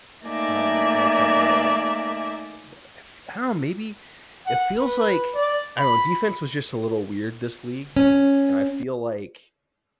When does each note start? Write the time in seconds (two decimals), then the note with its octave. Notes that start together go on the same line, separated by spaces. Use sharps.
0.25 A3 A#3 D#4 D5 E5 G#5
4.47 F#5
4.78 B4
5.34 D5
5.78 B5
7.96 C#4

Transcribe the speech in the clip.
Um, and like I said, the, the I don't know, maybe it feels like I don't know. Defense was just a little weird this league, and I feel like,